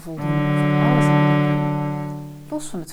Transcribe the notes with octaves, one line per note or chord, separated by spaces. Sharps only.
D3 F#3